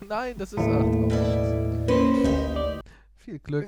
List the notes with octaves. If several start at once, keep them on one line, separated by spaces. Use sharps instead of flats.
D#2 A2 A3
B2 E4 D5
A#3 C#4 B4 C5
D2 D#4 G4
D5